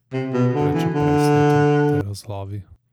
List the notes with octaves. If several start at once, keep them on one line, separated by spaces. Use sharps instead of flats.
C3
B2
D3
E3
D3